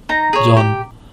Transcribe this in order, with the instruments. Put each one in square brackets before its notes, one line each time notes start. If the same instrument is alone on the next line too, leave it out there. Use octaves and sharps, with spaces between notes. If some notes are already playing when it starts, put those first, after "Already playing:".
[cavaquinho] D#4 A#5
G#4 C#5
G4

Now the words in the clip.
جون